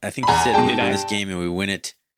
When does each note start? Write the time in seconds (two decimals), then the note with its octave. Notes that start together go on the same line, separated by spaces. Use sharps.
0.23 B5
0.28 E2 G#5 A#5
0.54 B2 G#3 G5 A5
0.81 G2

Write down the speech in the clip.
I think you said that we did win I? this game and we win it